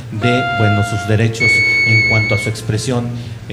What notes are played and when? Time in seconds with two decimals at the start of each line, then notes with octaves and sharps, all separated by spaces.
0.23 F5
1.41 C#7